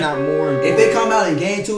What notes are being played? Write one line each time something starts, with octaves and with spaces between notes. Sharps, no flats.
G4 C#5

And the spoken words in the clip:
not more important. if they come out in game two